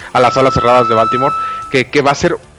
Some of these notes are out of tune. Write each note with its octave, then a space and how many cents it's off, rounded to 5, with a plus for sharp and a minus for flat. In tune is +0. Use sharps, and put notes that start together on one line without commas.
E6 -5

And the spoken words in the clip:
a las alas cerradas de Baltimore, que, que va a ser